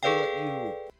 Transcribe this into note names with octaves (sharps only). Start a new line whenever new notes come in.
G#4 A4 B4 D5 F5 G5